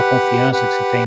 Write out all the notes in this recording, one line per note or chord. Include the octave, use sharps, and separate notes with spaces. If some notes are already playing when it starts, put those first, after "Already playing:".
Already playing: G4 B4 F#5
G4 B4 F#5